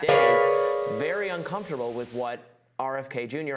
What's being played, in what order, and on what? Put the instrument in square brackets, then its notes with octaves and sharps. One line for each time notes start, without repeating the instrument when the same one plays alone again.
[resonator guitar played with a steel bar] G#4 A#4 B4 C#5 D5 F5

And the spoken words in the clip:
days, very uncomfortable with what RFK Jr.